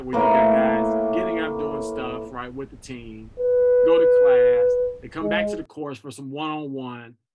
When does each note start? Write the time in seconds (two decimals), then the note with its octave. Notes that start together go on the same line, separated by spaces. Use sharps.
0.13 A2 A#3 B4
3.39 B4
5.22 G#3